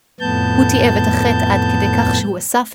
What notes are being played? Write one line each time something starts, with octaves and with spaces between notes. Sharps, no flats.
F2 A2 B3 A5 G6